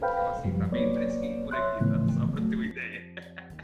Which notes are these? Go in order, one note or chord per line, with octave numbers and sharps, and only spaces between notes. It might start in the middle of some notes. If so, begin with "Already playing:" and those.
A4 B4 C5 F5 G5 B5
F#2 F3 G3
F#3 A#3 B3 B4 C#5 D5
C#5 E5 C6 F#6
A2 C#3 E3 F3 A3 B3
F#3 A3